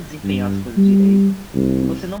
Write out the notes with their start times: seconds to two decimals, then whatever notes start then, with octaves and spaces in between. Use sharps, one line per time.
0.24 G2
0.77 G3
1.55 C2